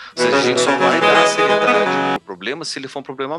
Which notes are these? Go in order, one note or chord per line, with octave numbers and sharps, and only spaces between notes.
B2 E3
C#3
B2
B2 E3
C#3
C#3 F#3
B2 E3
E3 G#3
E3 G#3
E3 G#3
E3 G#3
E3 G#3
B3
E3 G#3
C#3 F#3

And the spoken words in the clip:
Ou seja, a gente só vai dar seriedade pro problema se ele for um problema